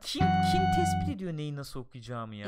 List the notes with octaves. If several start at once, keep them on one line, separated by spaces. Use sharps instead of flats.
F#2 E3 F#3 F#5